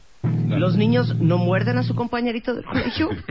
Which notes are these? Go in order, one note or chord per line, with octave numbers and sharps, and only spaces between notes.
A#2 D#3 F3 G#3